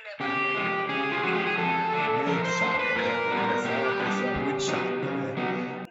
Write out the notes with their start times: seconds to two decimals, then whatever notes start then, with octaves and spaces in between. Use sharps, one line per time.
0.20 C#3 G4
0.55 F3 G#3
0.89 C#3 G#4
1.12 F4
1.23 F3 G#3 F#4
1.35 G4
1.47 G#4
1.58 F3 A4
1.93 A3 D4
2.27 F3 A#4
2.44 C5
2.61 A3 D4 C5
2.79 B4
2.96 A#2 A#4
3.31 G3 B3 D4
3.64 A#2 G4
4.00 G3 B3 D4
4.34 C#3
4.68 F#3 B3 D#4
5.03 C#3
5.37 F#3 B3 D#4